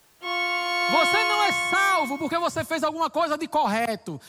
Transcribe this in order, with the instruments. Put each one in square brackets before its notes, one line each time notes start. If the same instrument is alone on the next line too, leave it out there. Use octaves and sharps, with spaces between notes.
[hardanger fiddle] F4 C#6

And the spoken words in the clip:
Você não é salvo porque você fez alguma coisa de correto.